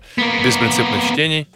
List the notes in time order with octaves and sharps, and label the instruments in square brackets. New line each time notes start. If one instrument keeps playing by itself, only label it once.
[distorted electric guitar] A#3 B3